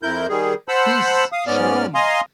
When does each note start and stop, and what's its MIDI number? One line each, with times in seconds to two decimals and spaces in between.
0.03 0.27 41
0.03 0.27 64
0.03 0.27 70
0.03 0.27 91
0.29 0.54 51
0.29 0.54 55
0.29 0.54 68
0.68 1.25 72
0.68 1.25 78
0.68 1.25 81
0.68 1.25 83
0.68 1.25 88
1.32 1.44 77
1.32 1.44 87
1.47 1.86 44
1.47 1.86 59
1.47 1.86 61
1.47 1.86 74
1.47 1.86 89
1.95 2.21 75
1.95 2.21 77
1.95 2.21 80
1.95 2.21 82
1.95 2.21 84
1.95 2.21 87